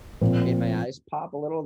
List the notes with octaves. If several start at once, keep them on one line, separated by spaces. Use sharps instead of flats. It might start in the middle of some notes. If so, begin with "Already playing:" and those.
A#2 F3 C4